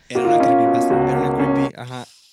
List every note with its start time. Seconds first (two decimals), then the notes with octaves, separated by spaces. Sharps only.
0.15 A#3 F#4
0.25 F4
0.33 D#4
0.40 C#4 F4
0.65 B2
0.90 C#2 F#4
1.15 A#3
1.40 C#4